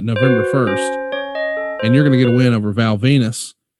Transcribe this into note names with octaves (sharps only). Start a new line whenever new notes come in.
C5
F#4 B4
C#4 C5
C#4 C#5
D#5
A4
C5
F#4
B4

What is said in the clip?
November 1st and you're going to get a win over Val Venis